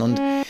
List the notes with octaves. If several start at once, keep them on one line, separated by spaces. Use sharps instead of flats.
C#4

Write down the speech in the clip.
Und